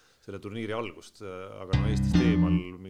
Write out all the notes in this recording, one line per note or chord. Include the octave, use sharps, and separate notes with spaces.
C2 G2
E2 F3 D4